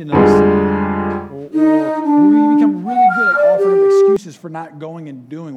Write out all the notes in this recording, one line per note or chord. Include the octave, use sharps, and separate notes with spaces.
F2 D3 G3 G#3
D#4
D4
F#5
F6
D5
G4